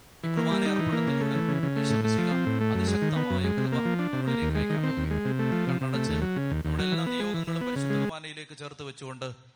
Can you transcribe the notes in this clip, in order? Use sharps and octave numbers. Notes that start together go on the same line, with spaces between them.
E3
A#3
G3
D#4
E3
A#3
C#3
A3
E3
C#3
C#3
A3
A2
A3
F3
C4
A2
A3
F#2
G#3
D#3
B3
F#2
G#3
C3
A#3
F3
D4
C3
A#3
D#2
G#3
D#3
C4
D#2
G#3
C3
A3
F3
C3
C3
A3
D#2
F#3
C#3
D#2
D#2
F#3
E3
B3
G#3
E3
E3
B3
C#3
G#3